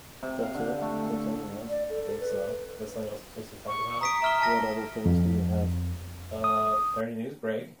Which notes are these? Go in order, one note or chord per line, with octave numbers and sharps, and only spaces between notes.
C3
F5
D3
A3
A4
D5
A4
B4
C#6
A#5 D#6 B6 D7
E5 A#5 F6 G7
A5 A#6 B6
F2
D#6